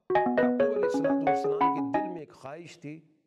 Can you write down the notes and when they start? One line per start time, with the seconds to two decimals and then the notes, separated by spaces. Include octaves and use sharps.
0.10 F#4
0.15 D#5 G#5
0.26 B3
0.38 B4 D#5
0.43 B3
0.60 G#4 C#5
0.76 G#4
0.83 B4
0.94 C#4
1.04 C#5
1.10 C#4
1.27 G#4 C#5 F#5
1.44 G#4
1.61 C#4 F#5 B5
1.78 C#4
1.94 D#4 D#5 G#5